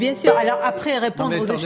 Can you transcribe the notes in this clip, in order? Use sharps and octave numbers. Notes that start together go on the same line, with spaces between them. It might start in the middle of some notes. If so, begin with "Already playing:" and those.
Already playing: G3
A#4 D5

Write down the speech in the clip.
Bien sûr. Alors après, répondre Non, aux attendez.